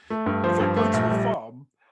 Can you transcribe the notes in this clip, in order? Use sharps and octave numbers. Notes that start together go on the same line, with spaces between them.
A3
G2
F3 C5
G2
A3
A#1
G3